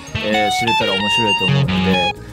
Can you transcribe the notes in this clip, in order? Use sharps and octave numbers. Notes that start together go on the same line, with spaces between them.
A3
F#5
A5
A#4
A#5
C#3
F#2
G#5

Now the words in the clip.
えー知れたら面白いと思うので